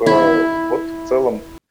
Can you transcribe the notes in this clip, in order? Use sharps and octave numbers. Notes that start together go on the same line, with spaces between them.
E4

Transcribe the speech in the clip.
Э, вот в целом